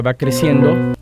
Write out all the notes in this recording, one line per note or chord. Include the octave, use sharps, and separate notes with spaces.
B2 C5
B4
B2
B4